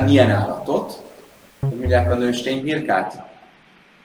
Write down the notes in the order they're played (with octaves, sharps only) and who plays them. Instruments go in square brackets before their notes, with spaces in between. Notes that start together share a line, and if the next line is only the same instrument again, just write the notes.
[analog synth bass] G#2
C#3
F2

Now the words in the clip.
Milyen állatot? Hogy mondják a nőstény birkát?